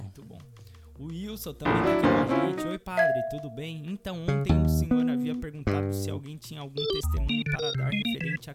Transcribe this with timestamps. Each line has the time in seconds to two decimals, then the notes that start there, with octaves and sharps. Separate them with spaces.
1.65 A#1 E2 A2
1.83 F#3 D4 E4
2.03 A1 D2 G2 A#3 C#4 C5
2.29 C4 C#4 E4 F4
2.43 F#3
2.57 D#4
2.97 E5 F5 G#6
4.28 C#3
4.49 D#2
4.91 B3
5.67 G2
6.78 A4
6.90 G4
7.03 D#2
7.17 A1
7.29 A#3
7.46 D3
7.59 A#4
7.75 C3
7.92 G#3
8.05 A#3
8.21 E3